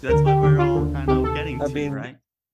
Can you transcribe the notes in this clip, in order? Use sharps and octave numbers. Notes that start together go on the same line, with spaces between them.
D2 D3 A#4
G4
D#2 D3 G4
F4
D#2 D3
D2 C3 D#3 G4
A4